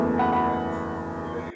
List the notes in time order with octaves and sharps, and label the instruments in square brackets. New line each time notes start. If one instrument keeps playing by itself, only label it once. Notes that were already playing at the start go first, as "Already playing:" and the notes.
Already playing: [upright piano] F#1 E2 E3 A3
F#5 B5
F#5 B5